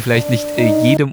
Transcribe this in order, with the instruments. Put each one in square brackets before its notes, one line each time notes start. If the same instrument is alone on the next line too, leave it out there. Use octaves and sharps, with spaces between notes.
[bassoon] D4
[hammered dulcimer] D#4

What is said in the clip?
vielleicht nicht äh, jedem